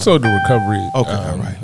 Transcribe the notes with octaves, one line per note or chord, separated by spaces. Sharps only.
G5